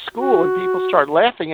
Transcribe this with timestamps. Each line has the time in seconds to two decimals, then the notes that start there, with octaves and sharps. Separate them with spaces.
0.15 F#4